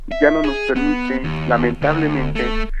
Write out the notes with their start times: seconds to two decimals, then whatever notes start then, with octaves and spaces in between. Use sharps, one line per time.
0.12 E5
0.44 G#4
0.76 B3
1.24 D#2
1.82 D2
2.35 A3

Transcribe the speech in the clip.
ya no nos permite, lamentablemente,